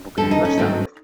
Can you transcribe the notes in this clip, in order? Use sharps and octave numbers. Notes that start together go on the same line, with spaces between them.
F2 D3 G3 A4
D#4
C#4
G#2 D#3 F#3 A3 C4